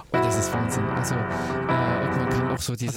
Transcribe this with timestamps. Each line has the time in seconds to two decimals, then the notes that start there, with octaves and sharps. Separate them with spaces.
0.14 F#1 E4 F#4
0.34 F#1
0.52 E2
0.72 C3
0.91 F#1
1.11 F#1
1.31 E2
1.50 C3
1.69 F#1 E4
1.87 F#1
2.07 E2
2.27 C3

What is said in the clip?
Und das ist Wahnsinn. Also äh, irgendwann kam auch so dieses.